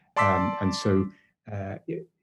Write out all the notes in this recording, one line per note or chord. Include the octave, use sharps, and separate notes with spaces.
D5 A5 C6 D6 E6 B6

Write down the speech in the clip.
um, and so uh, it,